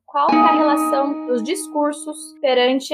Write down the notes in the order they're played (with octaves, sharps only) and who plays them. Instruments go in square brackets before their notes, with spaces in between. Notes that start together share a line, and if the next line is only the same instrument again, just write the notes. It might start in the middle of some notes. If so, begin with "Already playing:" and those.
[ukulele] D#4 G#5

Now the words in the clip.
qual que é a relação dos discursos perante